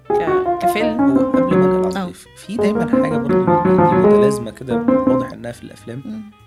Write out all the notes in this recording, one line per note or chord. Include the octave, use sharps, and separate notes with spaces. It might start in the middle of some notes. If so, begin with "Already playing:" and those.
G#4
F#4
F4
F4
D#4
C#4
C4
C4
F#3
G#3
A#3
C4
A#3
F#3
F3
F#3
F3
F#3
G#3
A#3
C4
C4